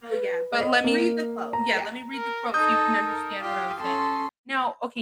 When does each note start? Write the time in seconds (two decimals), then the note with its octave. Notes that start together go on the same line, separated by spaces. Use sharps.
0.11 B4
0.60 D#5
0.84 A#3
1.53 A#5
2.15 A#4
2.54 D#4 A4 D#5 D#6 G6
3.04 A#4
3.41 F4 G4 F5
3.81 C#4 A4 C6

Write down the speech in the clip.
Oh yeah, But but, let me- read the quote. Yeah, Let me read the quote so you can understand what I was saying. Now, okay.